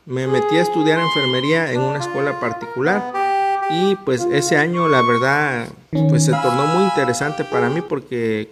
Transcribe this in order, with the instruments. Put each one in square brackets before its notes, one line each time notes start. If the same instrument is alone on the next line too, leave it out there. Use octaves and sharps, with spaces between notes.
[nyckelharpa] G#4
C6
[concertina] D4
F4
A#4
B3
G4
G4
[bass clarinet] F4
[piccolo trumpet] C#6
[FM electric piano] D#3 C#4
[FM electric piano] F5 [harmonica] G#5 B5 E6
[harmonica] G4
[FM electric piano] G#4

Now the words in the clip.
me metí a estudiar enfermería en una escuela particular y pues ese año la verdad pues se tornó muy interesante para mí porque